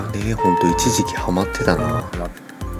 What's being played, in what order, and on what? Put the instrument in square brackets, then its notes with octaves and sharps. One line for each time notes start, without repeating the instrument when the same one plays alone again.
[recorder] A4 [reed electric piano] A#5
[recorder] A#4
[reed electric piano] A4
[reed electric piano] C2 A#2 D#6 [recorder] D#5